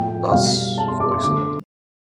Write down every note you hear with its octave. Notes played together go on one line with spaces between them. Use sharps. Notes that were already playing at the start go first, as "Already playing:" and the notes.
Already playing: A2 F3 A3 G5
B2 G3 F5
A5
C6
D6
C6
D3 A3 D6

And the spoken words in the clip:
das für euch so in Ordnung?